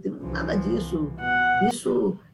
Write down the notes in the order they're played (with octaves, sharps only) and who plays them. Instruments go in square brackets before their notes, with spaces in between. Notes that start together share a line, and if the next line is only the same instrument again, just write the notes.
[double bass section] C2 E3 F3
[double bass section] B2 [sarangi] F#5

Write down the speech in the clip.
tem, nada disso. Isso